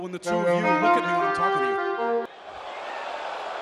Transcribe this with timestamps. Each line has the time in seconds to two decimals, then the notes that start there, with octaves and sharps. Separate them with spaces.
0.25 F3
0.44 F3
0.63 D#4
0.82 F4
1.01 F4
1.20 G4
1.40 G4
1.59 G4
1.77 F4
1.97 A#3